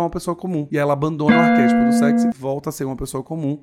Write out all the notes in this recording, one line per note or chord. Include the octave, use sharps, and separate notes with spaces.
A#3 B4 F5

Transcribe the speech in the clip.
uma pessoa comum. E ela abandona o arquétipo do sexo e volta a ser uma pessoa comum.